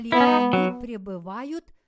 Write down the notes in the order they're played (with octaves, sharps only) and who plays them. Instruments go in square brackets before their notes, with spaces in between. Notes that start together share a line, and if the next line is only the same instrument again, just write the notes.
[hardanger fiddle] B3 [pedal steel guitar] E4
[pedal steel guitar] C#4
D#4
F#3